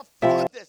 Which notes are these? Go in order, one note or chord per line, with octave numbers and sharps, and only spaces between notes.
C3 F3 C4 E4 E5